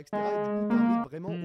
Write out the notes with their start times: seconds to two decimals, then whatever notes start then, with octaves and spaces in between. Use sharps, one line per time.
0.13 G#3
0.70 A#3